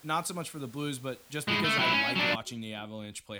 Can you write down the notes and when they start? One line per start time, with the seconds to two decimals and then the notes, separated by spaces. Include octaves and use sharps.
1.48 A2 G#3
1.64 A3
1.79 F#3 E4
1.93 C#4
2.16 F#3 D4